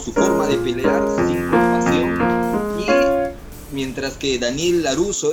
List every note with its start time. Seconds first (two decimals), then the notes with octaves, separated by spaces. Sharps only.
0.16 G#3 C#4 A#4
0.50 A#2
0.84 G#3 C#4 A#4
1.18 F2
1.52 F3 A#3
1.86 F2
2.20 F3 A#3
2.53 G#3
2.88 C#4 F4 C#5 F5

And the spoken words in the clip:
su forma de pelear sin compasión. Y mientras que Daniel Laruso